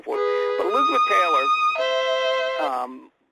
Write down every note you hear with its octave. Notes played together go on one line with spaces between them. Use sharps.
G#4 B4
D#6
C5 E5